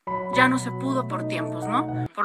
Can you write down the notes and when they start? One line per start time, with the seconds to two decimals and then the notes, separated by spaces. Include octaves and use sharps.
0.07 F#3 B5
0.33 B2 B5
0.59 F#3
0.85 A3
1.11 D#4
1.37 A3
1.62 D#4 F#5
1.88 B2 F#5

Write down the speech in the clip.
Ya no se pudo por tiempos, ¿no? Por